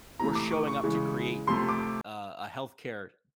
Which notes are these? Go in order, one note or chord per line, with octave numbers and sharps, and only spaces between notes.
C3 E3 A3 A#5
D6
C#6
C#6
C#3 E3 G#3
C3 F3 A3 C6
D6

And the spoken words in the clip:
we're showing up to create uh, a healthcare